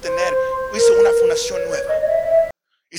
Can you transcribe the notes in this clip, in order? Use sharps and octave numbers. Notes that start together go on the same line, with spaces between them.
C5
A#4
B4
C#5
C#5
D#5
D#5
E5
E5